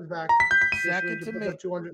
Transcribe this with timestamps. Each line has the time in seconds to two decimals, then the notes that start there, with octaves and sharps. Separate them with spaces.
0.29 A#5
0.40 B6
0.51 G6
0.62 B6
0.72 D#7